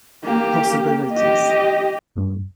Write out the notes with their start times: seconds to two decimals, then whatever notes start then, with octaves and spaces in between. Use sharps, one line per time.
0.24 A#3 G4
1.13 G4 D#5